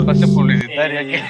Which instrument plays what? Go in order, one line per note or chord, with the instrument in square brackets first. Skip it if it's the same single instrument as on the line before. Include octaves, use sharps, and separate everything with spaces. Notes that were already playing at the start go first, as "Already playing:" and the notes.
Already playing: [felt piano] D2 G3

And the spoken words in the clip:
espacio publicitario Y- aquí.